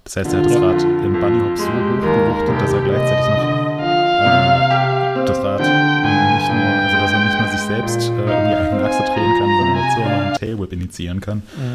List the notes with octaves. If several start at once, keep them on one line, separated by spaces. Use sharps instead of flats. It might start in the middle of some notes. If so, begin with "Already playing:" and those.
D3 F4
F2
F2 F4
G#3 G4
D#2 A#4
F1 G4
F1 D#5
D3
F3 F5
C3
G4
C4
D3 G5
G2 G#5
G2 G5
G#3
G#3
A#2
D#4 F5
C4
G#5
F3 A#5
A#5
C3
G#5
D4 F5